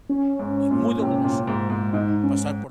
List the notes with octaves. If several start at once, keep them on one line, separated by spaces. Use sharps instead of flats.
C#4
G#2
A#2
C3
A#2
G#2
G#2
G#2 D#4
C#4